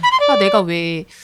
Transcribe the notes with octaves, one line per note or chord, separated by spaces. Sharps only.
B5
C6
D5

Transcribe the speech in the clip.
아 내가 왜